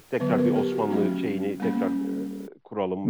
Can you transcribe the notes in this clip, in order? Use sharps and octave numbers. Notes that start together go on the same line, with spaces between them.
D3 F#3 B3 B4
A#4
G4
F#4
F#3 A3 C#4 F#4
G3 A#3 C#4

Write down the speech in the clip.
tekrar bir Osmanlı şeyini tekrar e, kuralım